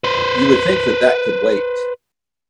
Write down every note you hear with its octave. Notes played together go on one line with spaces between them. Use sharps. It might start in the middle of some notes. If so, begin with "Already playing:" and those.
B4 C5